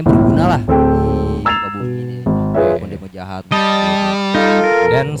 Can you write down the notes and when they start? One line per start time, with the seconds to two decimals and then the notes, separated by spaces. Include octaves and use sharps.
0.06 G1 C#2 A2 E3
0.68 D1 C4 A4 G5
1.45 A#5 E6 G#6 A6 C7 F7
1.80 B2
2.26 G#1
2.54 F4 G#4 B4 C#5 E5
3.52 G3 D#5 A5
4.35 D#4 F4 A4
4.64 A#4